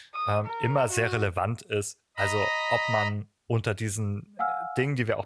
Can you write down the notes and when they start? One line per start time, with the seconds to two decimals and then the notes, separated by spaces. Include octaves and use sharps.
0.14 D#6
0.46 A#4
0.91 F#4
2.17 D#5 A#5 B5
4.39 F5 F#5 G#5 E6 F6